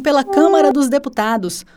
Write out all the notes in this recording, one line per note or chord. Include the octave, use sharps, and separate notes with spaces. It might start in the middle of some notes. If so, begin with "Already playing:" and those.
G4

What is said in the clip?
pela Câmara dos Deputados.